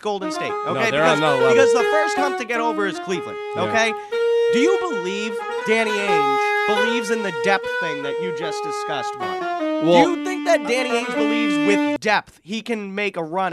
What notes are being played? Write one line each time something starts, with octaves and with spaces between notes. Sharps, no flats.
D#4
F4
G#4
G#4
A#4
B4
A#4
G#4
F#4
D#4
F4
G#4
A#4
A#4
A#4
G#4
A#4
B4
B4
A#4
B4
A#4
G#4
B4
A#4
B4
A#4
G#4
F#4
F4
D#4
D4
D4
A#3
B3
D4